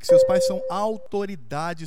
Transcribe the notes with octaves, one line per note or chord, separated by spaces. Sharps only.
C5